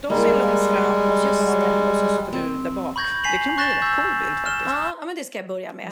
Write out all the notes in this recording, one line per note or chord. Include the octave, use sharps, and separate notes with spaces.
G3 G#3 A#3
C4
B5 C#6 G6 G#6 A#6
G#5 B6 C7 F7 F#7
C#6 F#6 A6 A#6 E7 G7
C#6 E6 G6
F6 E7 G7